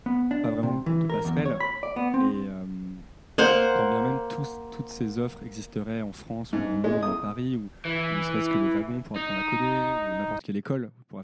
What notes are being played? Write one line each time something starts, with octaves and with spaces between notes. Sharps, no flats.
B3
D4
C3
E3
A#4
E2
C#5
B5
D5
B3
C4
A#3 C5 F#5
G#2
G#3
D#6
E3
D#4